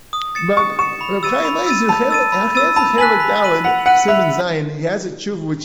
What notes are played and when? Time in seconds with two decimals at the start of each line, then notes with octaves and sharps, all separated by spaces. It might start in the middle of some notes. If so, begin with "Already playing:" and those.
0.13 D#6
0.35 A6 C#7 E7
0.57 C#6 D#6
0.79 C#6 A6 C#7 E7
1.01 B5
1.23 E6 A6 D#7
1.45 B5
1.66 E6 A6 D#7
1.89 A5 B5
2.10 E6 A6 D#7
2.32 B5
2.55 E6 A6 D#7
2.76 A5 B5
2.98 G#5 F#6 B6 D#7 F#7
3.20 B5
3.42 F#6 B6 D#7 F#7
3.64 F#5 B5
3.86 F#5 F#6 B6 D#7 F#7
4.08 E5 B5